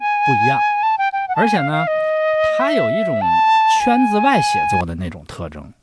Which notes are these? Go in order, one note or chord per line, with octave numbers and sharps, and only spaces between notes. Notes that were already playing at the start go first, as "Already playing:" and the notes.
Already playing: G#5
A5
G5
G5
F#5
A5
G#5
F5
F5
D#5
E5
A5
G#5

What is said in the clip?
不一样。而且呢，他有一种圈子外写作的那种特征。